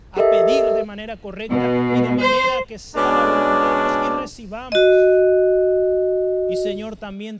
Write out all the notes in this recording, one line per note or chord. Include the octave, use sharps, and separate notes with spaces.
G4 A4 A#4 D#5 E5
B2
C5
B2 G#3 C#4 D4
F#4 D#5